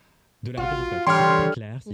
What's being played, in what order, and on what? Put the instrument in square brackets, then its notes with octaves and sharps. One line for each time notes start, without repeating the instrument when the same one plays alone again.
[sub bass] A1 [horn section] F4 [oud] F#4
[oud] D3 G4 [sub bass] E3 [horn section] G3 C#5 [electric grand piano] C6 F6